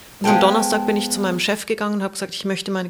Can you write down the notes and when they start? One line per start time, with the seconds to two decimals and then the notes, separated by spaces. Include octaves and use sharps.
0.24 F3 G#3 B3 G5 A5